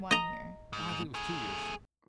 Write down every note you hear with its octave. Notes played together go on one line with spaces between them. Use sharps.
D#5 A#5
G#2
A3 G#4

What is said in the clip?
One year. I think it was two years.